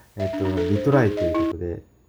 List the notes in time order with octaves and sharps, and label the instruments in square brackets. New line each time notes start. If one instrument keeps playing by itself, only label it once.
[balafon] E5
D4
D4
A4
C5
D#4
G#4
D#5
E4